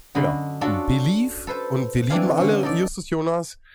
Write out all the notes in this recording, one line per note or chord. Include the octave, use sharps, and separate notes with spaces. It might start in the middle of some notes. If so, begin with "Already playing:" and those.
F#2 D3 D#5 B5 C6
C#4 D4 F4 F#4 A4 D5
A4 B4 C5 A5
E3 C4 D4 F4 F5 G#5
D3 C#4
D#4 A4 D5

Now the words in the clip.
Genau. Belief, und wir lieben alle Justus Jonas,